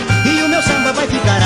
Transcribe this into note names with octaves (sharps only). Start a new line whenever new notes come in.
G5 F6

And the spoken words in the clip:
E o meu samba vai ficar